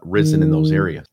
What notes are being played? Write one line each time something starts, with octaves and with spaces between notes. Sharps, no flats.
D#3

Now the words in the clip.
risen in those areas.